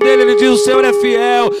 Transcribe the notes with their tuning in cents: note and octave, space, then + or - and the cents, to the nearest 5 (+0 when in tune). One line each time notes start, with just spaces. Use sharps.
G#4 +0
G#4 -35